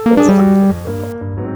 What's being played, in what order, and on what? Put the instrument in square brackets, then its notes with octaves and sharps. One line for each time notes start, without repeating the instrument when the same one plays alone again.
[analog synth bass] A#3
D4
G3